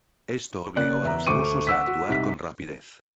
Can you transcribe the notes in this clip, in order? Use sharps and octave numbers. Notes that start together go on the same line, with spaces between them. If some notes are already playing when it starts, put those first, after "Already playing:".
C#3 A#3 D5 F#6
E2 E5 A#5
D2 A3 C5 C#6 D6 D#7
F#5 E6 B6
F#4
C2 D#4 E5 B6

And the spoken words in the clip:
Esto obligó a los rusos a actuar con rapidez.